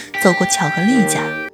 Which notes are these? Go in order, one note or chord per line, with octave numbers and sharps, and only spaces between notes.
G4
D#2